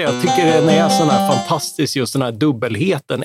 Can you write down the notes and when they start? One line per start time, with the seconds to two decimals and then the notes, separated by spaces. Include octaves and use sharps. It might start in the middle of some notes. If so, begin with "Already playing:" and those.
0.07 B2
0.27 C4
0.48 B2
0.69 G3
0.90 C4
1.10 G3
1.31 F4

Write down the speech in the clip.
Jag tycker den är sån här fantastisk, just den här dubbelheten.